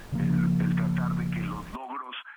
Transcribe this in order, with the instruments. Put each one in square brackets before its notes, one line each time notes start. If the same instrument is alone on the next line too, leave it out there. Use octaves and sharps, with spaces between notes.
[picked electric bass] C#3 F3 A#3